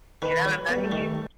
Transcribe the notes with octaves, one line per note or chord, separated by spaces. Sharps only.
D#3 B4
F#3
B3
G3
A3
D#3